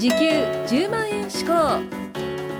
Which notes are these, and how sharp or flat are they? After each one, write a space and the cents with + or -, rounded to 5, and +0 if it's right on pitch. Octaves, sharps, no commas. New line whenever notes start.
E5 -25